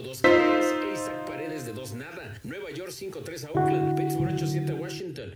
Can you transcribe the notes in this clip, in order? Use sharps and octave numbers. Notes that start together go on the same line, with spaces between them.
D#4 F4 C5 E6 B6
D3 E4 F#4
D3 D#3 F#3